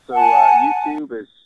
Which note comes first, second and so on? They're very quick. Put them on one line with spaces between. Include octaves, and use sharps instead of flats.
F#5 A5 G#5